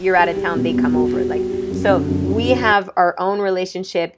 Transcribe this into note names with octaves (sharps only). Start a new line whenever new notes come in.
G3
G3
B2
E2
F#4
G3
F#4
G3
F#2
D3
F#2
D3
F#3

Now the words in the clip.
You're out of town, they come over. Like so, we have our own relationship.